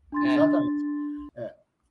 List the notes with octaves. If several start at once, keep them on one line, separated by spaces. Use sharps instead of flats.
D4 C6 A6